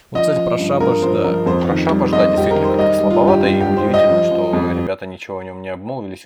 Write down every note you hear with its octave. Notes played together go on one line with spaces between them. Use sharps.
F3 D#5
F3
G2
G2 A#4
F3 C5
F3 A#4
F2 C5
D#3
G3
F2 D#5
F2 G4
D#3 A#4
C5
G3 D#5
G3
F4
G2
G4
G2 F4
G4
G3
C5
G3
D#5
F3
F3
F2